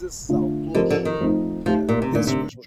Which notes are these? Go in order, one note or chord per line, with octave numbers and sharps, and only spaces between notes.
D3 A3 D4 F4
D3 F3 C4 G4 A#4 D#5
D3
D#3
F3 A3 C4 D#4
F3 A3 D#4 G4
A#2
C3
A#2 D3 A3 D#4 A#4 D5
C3